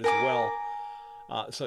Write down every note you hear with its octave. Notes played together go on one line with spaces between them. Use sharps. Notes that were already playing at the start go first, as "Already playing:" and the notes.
A#4 G#5 D6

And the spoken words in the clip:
as well. Uh, so